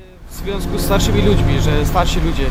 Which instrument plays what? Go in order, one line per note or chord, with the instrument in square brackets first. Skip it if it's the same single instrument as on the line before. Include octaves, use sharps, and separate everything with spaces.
[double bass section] G#1 D#2 D3 F3 C#4